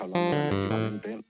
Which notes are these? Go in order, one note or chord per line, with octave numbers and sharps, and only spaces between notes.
F3
D3
G2
A2